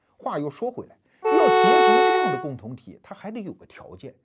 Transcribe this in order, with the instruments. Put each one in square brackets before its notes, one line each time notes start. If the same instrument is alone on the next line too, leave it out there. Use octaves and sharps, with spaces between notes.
[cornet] F#4 [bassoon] A4